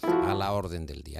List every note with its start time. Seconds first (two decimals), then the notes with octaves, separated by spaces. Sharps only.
0.03 E4
0.08 F3
0.12 F#4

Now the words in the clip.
a la orden del día.